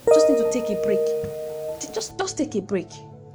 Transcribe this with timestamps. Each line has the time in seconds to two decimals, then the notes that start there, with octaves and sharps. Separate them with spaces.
0.07 A#4 D#5